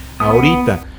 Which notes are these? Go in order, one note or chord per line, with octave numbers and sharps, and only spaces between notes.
B3 D#6